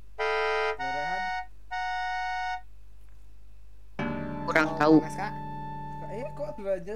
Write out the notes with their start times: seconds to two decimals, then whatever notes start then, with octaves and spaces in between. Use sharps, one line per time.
0.19 A4 D#5 F5 G5 B5
0.79 F#5 A#5
1.72 F#5 A#5
3.99 D#2 D3 F#3 G#3 D4 A5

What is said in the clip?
Kalau Rehan? Kurang Kalau tahu. Bang Aska, eh kok nanya